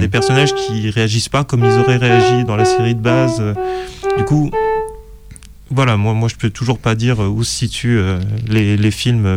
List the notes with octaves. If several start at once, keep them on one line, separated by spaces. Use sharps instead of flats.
G4
G4
F#4
F#4
E4
F#4
G4
A4